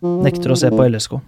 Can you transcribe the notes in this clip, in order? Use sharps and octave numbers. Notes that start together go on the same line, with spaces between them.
F3
F#3
F3
F3
D#3
A2